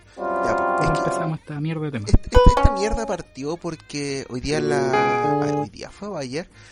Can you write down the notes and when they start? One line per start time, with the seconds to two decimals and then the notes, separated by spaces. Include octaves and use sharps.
0.18 F#3 G3 C4 C#4 E4 F4
2.35 B4
2.57 C#4
4.52 A#2 F#4
4.93 C#2 G#4 D7
5.23 D3 G#5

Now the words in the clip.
Ya, pues. ¿Cómo es empezamos esta mierda de tema? Esta, esta- esta mierda partió porque hoy día la... ah, hoy día fue o ayer,